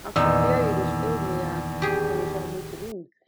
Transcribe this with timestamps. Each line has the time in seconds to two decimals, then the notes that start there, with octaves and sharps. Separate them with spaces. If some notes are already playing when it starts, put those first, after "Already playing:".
0.16 E2 A#2 D#3 B3 D#4 D5 E6
1.82 G4 G#4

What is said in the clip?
accepteer je dus veel meer dan je zou moeten doen.